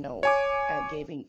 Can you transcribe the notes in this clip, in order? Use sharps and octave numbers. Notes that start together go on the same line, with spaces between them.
C#5 G#5 D6